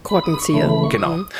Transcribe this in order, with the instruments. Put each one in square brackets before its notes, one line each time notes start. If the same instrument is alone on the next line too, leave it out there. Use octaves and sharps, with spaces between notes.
[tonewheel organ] B5
D#6
B5
C#6
C#3 E3 A3 B5
B5
C#6
D#6
D#6